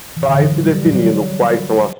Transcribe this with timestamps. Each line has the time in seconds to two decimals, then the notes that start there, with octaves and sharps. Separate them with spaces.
0.17 E3
0.28 D3
0.40 E3
0.52 F#3
0.63 G3
0.86 F#3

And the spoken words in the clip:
vai se definindo quais são as